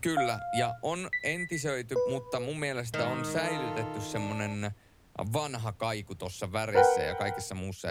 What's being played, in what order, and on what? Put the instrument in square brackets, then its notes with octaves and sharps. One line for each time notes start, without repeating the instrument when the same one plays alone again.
[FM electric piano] F5
B6
B4
[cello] G#2 [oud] D#3
[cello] F4 A4
D4
[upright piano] A#4 B4 F#5 G5